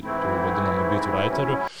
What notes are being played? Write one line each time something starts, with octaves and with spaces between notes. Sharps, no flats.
G#2 E3 A3 C4 E4
F#3 C#4 E4